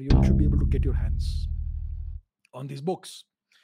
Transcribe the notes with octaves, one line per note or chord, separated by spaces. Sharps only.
D#1 C2